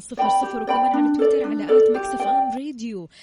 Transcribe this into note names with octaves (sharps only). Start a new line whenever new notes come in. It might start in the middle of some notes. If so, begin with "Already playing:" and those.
D5 G5 B5
G4
D5 G5 B5
D4
A4 D5
D4
A4 D5
G4
D5 G5